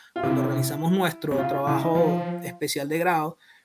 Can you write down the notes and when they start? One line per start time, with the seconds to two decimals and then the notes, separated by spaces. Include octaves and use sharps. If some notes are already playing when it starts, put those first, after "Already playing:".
0.16 F4
0.23 C3 E4
1.31 C3
1.38 C#3 F4
1.53 F4
1.67 C#3 E4
1.81 D#4
1.95 F3 F4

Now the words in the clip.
cuando realizamos nuestro trabajo especial de grado,